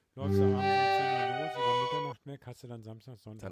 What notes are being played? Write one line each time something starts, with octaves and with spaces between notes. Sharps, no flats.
G2 G4
G4 D5
D#5 F#5
B4 C#6